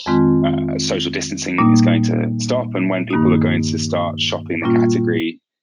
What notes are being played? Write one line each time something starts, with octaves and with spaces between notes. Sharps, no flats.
F2 D#3 G#3 C4 F4
A#2 G3 A#3 D#4
G2 D#3 A#3 D#4
A#2 G3 A#3 C#4 F4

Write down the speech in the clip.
uh, social distancing is going to stop and when people are going to start shopping the category